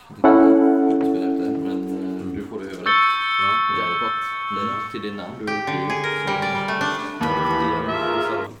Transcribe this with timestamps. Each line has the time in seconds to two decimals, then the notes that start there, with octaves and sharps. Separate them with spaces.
0.24 C#4 E4 A4 F#5
2.86 C#6 E6 G6 A6 C#7 G7
5.47 G4
5.67 D3
5.90 G#4
6.04 A#4
6.27 G3
6.42 D5
6.55 G3
6.68 A3
6.81 D4
7.21 D#2 E3 G4 B5
7.88 F4 G#4 A#4 E5